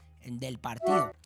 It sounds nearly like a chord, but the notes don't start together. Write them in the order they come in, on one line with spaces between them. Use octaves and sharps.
E5 F#4 D4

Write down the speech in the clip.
del partido.